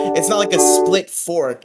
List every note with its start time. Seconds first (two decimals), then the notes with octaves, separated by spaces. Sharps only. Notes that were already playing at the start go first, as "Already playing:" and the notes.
Already playing: D4 G4 A4 D5 F#5 A5
0.55 D4 F#4 A4 D5 F#5 A5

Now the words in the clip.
It's not like a split fork.